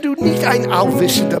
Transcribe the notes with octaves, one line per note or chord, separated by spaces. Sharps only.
B2 G#3 B3 E4
C4
C#4
C4
B2 G#3 B3 C#4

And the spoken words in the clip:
du nicht ein Allwissender